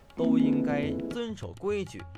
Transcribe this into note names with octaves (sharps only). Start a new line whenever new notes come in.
F3 A#3 C4
G#3 B3 E4 A4
F3
G#3 B3 E4 A4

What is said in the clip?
都应该遵守规矩，